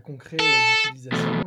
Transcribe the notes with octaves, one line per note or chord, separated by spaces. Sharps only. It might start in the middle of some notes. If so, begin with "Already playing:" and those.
A4
E2 B2 A3